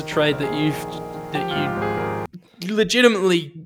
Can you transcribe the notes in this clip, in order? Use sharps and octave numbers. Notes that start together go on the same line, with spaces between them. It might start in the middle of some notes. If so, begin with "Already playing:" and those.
Already playing: D#3
A#1 A#4
A#1
G#4
D#3
A#1
D#3
D#3
F3 G4
F4
G#2
G4
G#1
G#4
G#1 A#4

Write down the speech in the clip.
a trade that you've that you legitimately